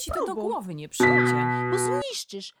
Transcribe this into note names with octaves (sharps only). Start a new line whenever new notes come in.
B2 B6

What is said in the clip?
ci to do próbuj. głowy nie przyjdzie. Bo zniszczysz,